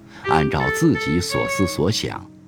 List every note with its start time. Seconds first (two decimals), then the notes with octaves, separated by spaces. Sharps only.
0.24 G4
0.60 A4
0.95 A4
1.30 C#5